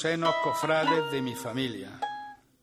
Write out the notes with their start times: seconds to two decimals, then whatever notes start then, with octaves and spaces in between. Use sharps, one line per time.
0.25 D#5 E5 B5
0.62 D#4
0.83 C#4 D4 B5
0.94 A#4
2.02 G#5